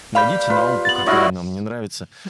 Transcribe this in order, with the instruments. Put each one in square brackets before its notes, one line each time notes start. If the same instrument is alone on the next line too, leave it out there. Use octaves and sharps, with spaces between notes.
[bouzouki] E3 G3 A#3 [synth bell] F5 B5 G6
[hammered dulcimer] F4 B4
[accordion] B3 [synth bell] A6 F#7
[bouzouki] D4 [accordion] E4 F#4 [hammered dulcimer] C#5 D#5 F5